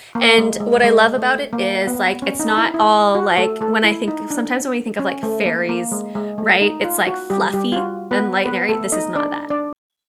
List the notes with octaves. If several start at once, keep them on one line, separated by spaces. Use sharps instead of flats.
A#3
G#3
G#3
G#3
A3
A#3
B3
C#4
D#4
E4
E4
F#4
A3 A4
A3 A4
E4
D#4
D4
C#4
A3
A#3
A#3
G#3
G#3
A3
D#4
F4
F#4
G3 G4
G3 G4
F4
F#4
B3 B4
B3 B4
A3 A4
D#4 D#5
D4 D5
D4 D5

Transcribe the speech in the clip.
And what I love about it is like it's not all like when I think sometimes when we think of like fairies, right? It's like fluffy and light and airy. This is not that.